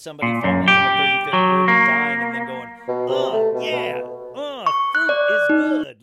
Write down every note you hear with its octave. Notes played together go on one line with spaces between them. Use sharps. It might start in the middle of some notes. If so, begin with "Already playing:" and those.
A#2
F#2
G4
F#3
A#3
B2
C3
A3
B2
B2
C#6
F#6
D5
D#4